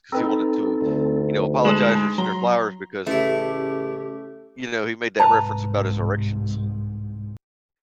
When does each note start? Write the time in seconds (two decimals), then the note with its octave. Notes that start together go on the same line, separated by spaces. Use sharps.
0.12 C4 D#4 A4 B4 A#5
0.82 D2
1.65 G#3 A5 B5
2.18 F#3 A#5 C6
3.07 A1 C#3 A3 E4 G4
5.19 C2 G#2 B4 A5 A#5